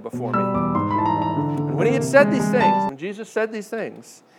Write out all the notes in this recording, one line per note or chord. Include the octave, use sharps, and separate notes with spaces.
B2
G3 E6
E2 D6
G#2 C6
B5
E3 A5
A#5
E3
A#5
D3
D3
A#3
C3
G#3
G#3
G3 A5